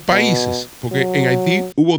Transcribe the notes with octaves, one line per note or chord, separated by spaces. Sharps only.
B2
F#3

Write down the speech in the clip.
países, porque en Haití hubo